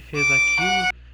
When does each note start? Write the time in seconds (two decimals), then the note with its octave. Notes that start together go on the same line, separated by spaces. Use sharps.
0.16 D6
0.59 F#5